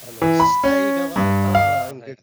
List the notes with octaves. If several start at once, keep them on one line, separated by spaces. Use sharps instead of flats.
E3
B5
C#4
G2
F5